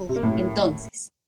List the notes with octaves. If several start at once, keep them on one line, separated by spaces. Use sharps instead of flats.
C3
A#3
A2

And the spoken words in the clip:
Entonces,